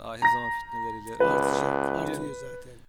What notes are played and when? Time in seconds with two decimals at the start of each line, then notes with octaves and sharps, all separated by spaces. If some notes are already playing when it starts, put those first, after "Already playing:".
0.22 A#5 A#6
1.20 C#2 B4